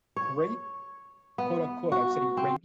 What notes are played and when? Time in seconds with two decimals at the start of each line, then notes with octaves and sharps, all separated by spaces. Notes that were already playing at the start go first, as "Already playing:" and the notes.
0.16 C#5
1.38 B3
1.92 F#4
2.37 C4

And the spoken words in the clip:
great, quote unquote, I'm saying great,